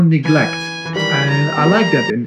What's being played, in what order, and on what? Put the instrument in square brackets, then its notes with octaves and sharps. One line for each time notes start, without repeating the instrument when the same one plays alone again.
[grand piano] E3 [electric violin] G#5
[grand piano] E3
[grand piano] D#3 G3 [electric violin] B5
[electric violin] A#5
[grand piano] B3
G3 A#3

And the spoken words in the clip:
neglect. And I like that in,